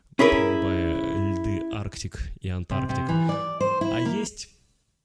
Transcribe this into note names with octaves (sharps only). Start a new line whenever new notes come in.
C#4 E4 G#4 A#4 B4
C3
C3
E3
D5
C5
E4
A#3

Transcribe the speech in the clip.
прорубая льды Арктик и Антарктик. А есть